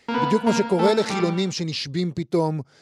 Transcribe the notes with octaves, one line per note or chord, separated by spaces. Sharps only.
A#3
B3
A#3
A3
G3